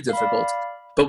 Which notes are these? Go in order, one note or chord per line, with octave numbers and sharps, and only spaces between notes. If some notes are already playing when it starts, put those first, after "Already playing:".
D5 F5 B5